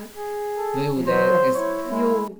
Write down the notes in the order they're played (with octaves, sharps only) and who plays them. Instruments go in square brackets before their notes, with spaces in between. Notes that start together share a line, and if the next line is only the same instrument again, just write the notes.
[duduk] G#4
[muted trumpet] A4
[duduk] F#3 [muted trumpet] C5
[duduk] E4 [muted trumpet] C#5
[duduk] G#3 [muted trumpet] E4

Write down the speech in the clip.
Ja. Na jó, de Tehát, ez jó.